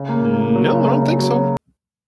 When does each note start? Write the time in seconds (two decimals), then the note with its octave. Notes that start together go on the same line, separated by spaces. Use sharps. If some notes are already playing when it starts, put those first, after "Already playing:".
Already playing: C#3
0.09 A#3
0.25 A#3
0.40 A#3
0.55 F#3
0.72 C#3
0.88 C#3
1.02 C#3
1.19 F#3